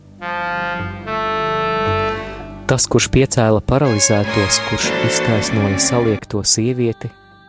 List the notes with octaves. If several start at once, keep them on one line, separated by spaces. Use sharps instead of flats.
F3
A3
C#5 G#5 C6
A2 A#4 C#5 G#5 C6 D#6
E3 A#3 D4 F#4 A4 C5
D2 C4 C#4 D5